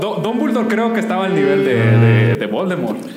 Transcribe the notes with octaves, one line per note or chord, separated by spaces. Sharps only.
A3
G3
A#2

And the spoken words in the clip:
Do- Dumbledore creo que estaba al nivel de, de, de Voldemort.